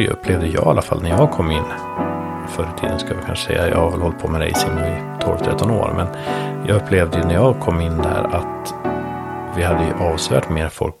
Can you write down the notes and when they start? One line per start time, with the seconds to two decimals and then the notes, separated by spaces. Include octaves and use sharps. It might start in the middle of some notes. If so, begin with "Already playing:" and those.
Already playing: F#4
0.25 A2 G3 C#4
1.10 F#2 E3 B3 D4 E4
1.53 B4
1.96 F#2 E3 B3 D4
2.83 B2 A3 C#4 C#5
3.68 B2 A3 C#4
4.54 D3 G3 B3 D4 F#5
4.76 E5
5.19 E4
5.40 D3 G3 B3 D4
6.27 D3 G3 B3
7.12 D3 G3 B3 E4
7.98 E2 B2 F#3 A3 D4
8.84 E2 B2 F#3 A3 D4 F#4
9.71 F#2 E3 B3 D4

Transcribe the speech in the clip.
ju, upplevde jag i alla fall när jag kom in. Förr i tiden ska vi kanske säga, jag har väl hållit på med racing nu i 12-13 år. Men jag upplevde ju när jag kom in där att vi hade ju avsevärt mer folk